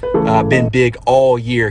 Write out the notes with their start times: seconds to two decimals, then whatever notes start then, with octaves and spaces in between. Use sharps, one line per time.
0.03 B4
0.14 C#3 E3 A3 A4
0.52 D#5